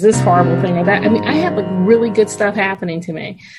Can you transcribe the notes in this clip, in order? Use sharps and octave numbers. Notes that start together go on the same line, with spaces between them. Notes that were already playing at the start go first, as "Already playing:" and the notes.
C2
C3 F3
F#1
F#2 C#3 F#3
G#2
D#3 F#3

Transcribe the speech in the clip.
this horrible thing or that. I mean, I had like really good stuff happening to me.